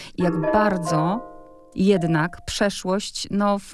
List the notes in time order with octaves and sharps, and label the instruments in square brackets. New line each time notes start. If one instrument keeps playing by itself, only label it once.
[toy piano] D#4 E4 G4 G#4 A#4 B4
F4 G#4 A#4 D#5 A5
A#4 C5 F5 C6
F5